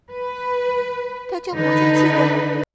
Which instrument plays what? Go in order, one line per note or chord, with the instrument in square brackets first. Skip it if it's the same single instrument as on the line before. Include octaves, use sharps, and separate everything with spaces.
[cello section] B4
D3 D#4 B4